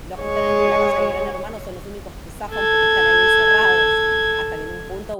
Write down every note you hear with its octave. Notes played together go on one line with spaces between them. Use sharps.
G#3 C#5
A4 G#6